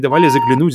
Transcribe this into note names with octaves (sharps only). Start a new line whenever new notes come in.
A#5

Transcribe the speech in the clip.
давали заглянуть,